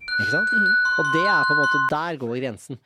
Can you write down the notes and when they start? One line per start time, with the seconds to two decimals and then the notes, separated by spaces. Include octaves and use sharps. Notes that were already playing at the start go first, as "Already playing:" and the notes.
Already playing: D7
0.08 F#6
0.28 F#6
0.47 F#6
0.66 F#6
0.85 C6
1.05 C6
1.25 F#6
1.43 F#6
1.64 C6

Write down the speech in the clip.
Ikke sant? Og det er på en måte Der går grensen.